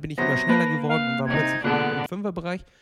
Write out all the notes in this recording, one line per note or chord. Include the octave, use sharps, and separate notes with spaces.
C3 F#3 B3 C5 A#6
A#3 B4 A5
F5
C3 D#4 G#6
A#2 D3 G#3 A#3 B3 D4 F#6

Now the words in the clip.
bin ich immer schneller geworden und war plötzlich im, im Fünferbereich.